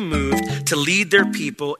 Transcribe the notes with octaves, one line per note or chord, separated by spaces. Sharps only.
D#2 G3 D#6 C7 D7
F#3 G#3 E4 A4 G5 B6
C#3
G#3 B3 D#4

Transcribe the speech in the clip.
moved to lead their people